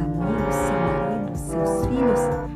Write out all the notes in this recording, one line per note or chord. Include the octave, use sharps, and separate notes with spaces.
A#1 A#2 C#3 F3 C#4 G4
E3 G3
C2 A#3 C4 B4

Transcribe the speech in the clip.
amigos, seu marido, seus filhos?